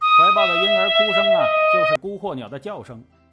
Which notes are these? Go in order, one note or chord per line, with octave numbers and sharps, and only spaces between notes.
D#6
E5
D#5